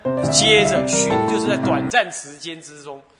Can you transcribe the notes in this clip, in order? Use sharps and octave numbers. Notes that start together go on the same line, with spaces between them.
C3 C5
D5
D2
E5
C2 F5
E5
G3 F5
E5
C3 D5
G3 A#4
A2 A4
A2
C3
C2